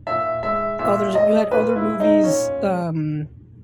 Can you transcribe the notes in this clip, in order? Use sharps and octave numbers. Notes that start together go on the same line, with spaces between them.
A#2 E5
G#3 E5
A#2 E5
G#3 D#5
A#2 B4
E4
G#3
D#4
A#2 C#4
G#3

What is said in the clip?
other you had other movies. Um,